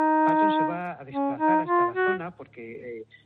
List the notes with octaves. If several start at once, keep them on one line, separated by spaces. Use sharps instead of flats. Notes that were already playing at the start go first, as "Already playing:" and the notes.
Already playing: D#4
C#4
D#4
F4
F#4